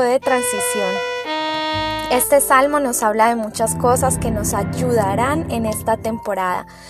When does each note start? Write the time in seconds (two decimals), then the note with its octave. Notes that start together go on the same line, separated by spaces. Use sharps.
0.23 B4
1.26 D#4
3.51 E2 G2 C3 E3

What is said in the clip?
de transición. Este salmo nos habla de muchas cosas que nos ayudarán en esta temporada.